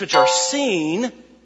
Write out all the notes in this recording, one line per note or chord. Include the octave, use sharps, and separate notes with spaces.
C5 F#5 A5 B5 C#6 F6